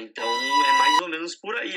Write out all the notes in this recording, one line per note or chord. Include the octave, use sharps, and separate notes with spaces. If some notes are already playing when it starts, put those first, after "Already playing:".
B5